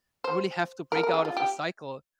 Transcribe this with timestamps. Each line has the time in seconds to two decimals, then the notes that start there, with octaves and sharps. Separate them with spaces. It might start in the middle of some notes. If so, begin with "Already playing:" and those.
0.24 C5
0.92 A#4
1.03 A#4
1.14 G#4
1.25 F4
1.37 G4